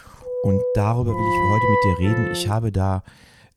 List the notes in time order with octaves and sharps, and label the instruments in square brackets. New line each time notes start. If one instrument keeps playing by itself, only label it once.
[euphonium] B4
[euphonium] F3 [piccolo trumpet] B5
[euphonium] B4
[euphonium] F3 [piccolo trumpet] A4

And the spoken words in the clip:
Und darüber will ich heute mit dir reden. Ich habe da